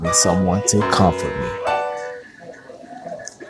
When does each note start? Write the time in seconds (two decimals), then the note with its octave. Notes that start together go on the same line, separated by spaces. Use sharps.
0.05 B4 D#5 D6 A#6
0.80 F#2 C6
1.67 D5 F#5 A5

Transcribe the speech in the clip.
me someone to comfort me.